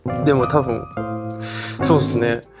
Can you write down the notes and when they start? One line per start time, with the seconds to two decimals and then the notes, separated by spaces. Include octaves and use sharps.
0.06 G#1 F2 B2 C4 D5 F5
0.39 D6 D#6
0.97 A2 C5 F5
1.79 G#1 C4 C#4 F#4 C#5
2.01 D3 B3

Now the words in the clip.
でも多分そうっすね。